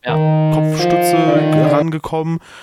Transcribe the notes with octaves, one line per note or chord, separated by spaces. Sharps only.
D#3
F3
D3
D#3
D#3
D3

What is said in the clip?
ja. Kopfstütze rangekommen,